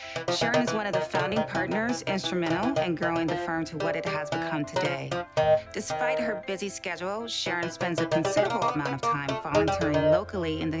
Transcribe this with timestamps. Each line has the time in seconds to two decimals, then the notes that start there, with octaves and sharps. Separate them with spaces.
0.16 E3
0.28 F3
0.41 E3
0.54 D#3
0.67 E3
0.93 D#3
1.15 D#3
1.19 D3
1.36 D#3
1.55 E3
1.71 D#3
1.89 E3
2.07 D#3
2.24 E3
2.46 F3
2.50 E3
2.63 E3
2.76 D#3
3.02 D#3
3.16 E3
3.28 F3
3.80 G3
4.06 G3
4.32 E3
4.76 F#3
4.85 F3
5.11 F3
5.37 D#3
5.90 D#3
7.46 E3
7.63 E3
7.81 F3
7.98 E3
8.12 D#3
8.25 G3
8.37 G#3
8.45 A3
8.50 A#3
8.62 A#3
8.68 B3
8.85 B3
9.03 A#3
9.29 A3
9.55 G#3
9.68 G3
9.81 D3
9.94 D#3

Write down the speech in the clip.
Sharon is one of the founding partners instrumental in growing the firm to what it has become today. Despite her busy schedule, Sharon spends a considerable amount of time volunteering locally in the